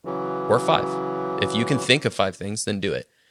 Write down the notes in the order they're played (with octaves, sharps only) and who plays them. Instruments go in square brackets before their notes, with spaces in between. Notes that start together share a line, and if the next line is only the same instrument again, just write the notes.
[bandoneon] C#3 E3 F#3